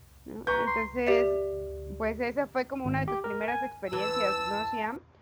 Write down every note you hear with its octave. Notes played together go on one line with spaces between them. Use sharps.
B4 A#5 C#6 G6
C6
G4 D5 E5
G#1
G4
A#4
G#5
E3 B4 A5 E6